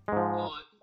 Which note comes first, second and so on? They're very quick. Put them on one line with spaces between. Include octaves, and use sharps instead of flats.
G#3 G#2 F3